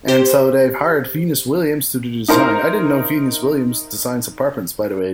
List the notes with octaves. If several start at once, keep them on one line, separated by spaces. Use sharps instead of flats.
G4 C5
D#4 E4 A#4 C5 A#5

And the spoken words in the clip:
And so they've hired Venus Williams to do the design. I didn't know Venus Williams designs apartments, by the way.